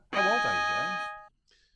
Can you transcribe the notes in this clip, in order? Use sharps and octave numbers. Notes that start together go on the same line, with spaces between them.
D#5 G#5